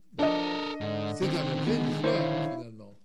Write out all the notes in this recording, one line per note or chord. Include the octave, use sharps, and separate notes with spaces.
F3 D4 A4 A#4 D#5
G#2 D3
D3 D#3 C4
G#3 B3
D#4 E4 C5 C#5 F5